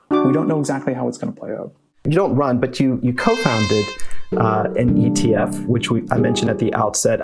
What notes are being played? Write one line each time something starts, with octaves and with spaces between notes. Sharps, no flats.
D4 F#4 D6
C5
F#3 E4 G4 A4 A#4
C3 E3 G3 A#3 C#4 D4
G3 D#4 F4 G4 G#4